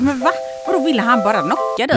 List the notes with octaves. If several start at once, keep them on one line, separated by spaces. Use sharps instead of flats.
C5 E5 G5
C5 E5 G5
C5 E5 G5 E6
D6
A4 C5 E5 G5 C6